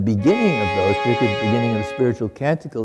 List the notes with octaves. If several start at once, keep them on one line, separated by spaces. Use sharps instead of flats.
C#4 G#4